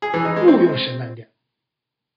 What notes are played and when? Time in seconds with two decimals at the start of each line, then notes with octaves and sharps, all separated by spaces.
0.02 G#4
0.14 E3
0.25 D#4
0.36 G#3
0.48 C4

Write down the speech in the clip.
误用神的恩典。